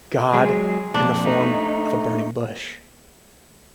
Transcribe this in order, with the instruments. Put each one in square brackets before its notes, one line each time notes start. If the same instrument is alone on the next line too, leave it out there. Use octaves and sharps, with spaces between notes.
[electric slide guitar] F#3 G#3 G#4
[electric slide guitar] F2 A#2 [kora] D4
[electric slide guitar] A3 D#4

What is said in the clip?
God in the form of a burning bush.